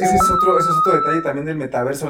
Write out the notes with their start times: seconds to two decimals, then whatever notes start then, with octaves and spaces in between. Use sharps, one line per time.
0.02 F#5
0.20 E6
0.39 D#6
0.58 E6
0.71 D#6
0.85 E6
1.00 E6